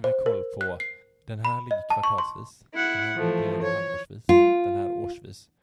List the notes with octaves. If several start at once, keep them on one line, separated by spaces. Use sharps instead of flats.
C5
A#4
F#6
C7
B5
D#5
A5
C#6
C6
E4 F#5
E3 F3 A3
C#5
F4